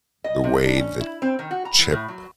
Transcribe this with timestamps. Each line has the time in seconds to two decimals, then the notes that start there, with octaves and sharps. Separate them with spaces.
0.24 D#5
0.44 C3
0.65 D4
0.79 C#4
1.00 E4
1.22 C4
1.39 D#3
1.51 F#4
1.65 A#5
1.78 E3
1.91 A2
2.08 F#3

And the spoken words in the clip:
the way the chip